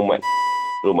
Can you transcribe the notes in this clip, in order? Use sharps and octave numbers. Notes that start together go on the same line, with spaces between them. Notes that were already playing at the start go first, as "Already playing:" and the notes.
B5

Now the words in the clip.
umat seluruh